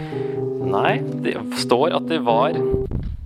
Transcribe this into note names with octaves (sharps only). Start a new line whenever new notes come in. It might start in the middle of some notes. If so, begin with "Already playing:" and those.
Already playing: D#3
C3 G#4
C3
C3
D3
B3
B3
C3
B3
B3
D#3 G#4
C3 G4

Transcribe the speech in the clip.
Nei, det står at det var